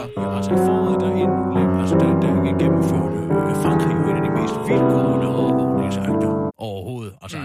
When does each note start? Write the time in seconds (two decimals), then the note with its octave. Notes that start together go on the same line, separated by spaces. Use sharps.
0.16 G2
0.51 F#3 C4 F#4
0.86 G2
1.21 F#3 C4 F#4
1.55 F#2
1.91 E3 G3 C4
2.26 F#2
2.60 E3 G3 C4
2.95 E2
3.30 D3 G3
3.65 E2
4.00 D3 G3
4.34 D2
4.69 C3 G3 B3 E4
5.04 D2
5.38 C3 G3 B3 E4
5.74 G2
6.08 D3 A3 E4